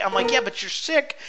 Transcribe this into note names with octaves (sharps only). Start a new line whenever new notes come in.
A#4
B3
A#4